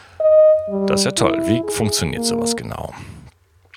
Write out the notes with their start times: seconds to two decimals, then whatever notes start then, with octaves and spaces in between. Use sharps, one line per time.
0.20 D#5
0.69 G3
1.18 E4
1.64 G#4
2.15 A#3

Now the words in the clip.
Das ist ja toll. Wie funktioniert sowas genau?